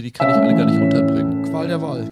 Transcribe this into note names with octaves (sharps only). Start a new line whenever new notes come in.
C#4 E5
A3
E3
A2
C#4